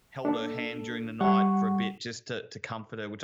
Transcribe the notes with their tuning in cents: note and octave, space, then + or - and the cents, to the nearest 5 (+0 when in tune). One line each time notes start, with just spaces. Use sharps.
A#3 +0 D4 +0 A4 +10
G3 +0 F#5 +0 C#6 +0